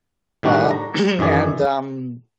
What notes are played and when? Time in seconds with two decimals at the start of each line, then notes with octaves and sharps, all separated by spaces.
0.43 A2 D#3 G3 D4 F#4
0.71 A#5
1.19 F#2 D#3 E3 G#4 D5